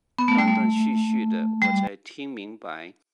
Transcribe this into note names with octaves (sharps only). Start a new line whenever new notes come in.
B3
A3
G3
A3
G3